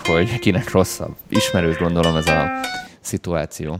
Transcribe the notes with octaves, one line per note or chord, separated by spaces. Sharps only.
F4
C5
D5
C4
F#5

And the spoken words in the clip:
hogy kinek rosszabb. Ismerős gondolom ez a szituáció.